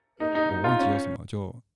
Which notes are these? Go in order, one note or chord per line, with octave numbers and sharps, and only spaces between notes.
D#4
D#4
D#4
F4
C#4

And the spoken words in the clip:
嗯，我忘记有什么，就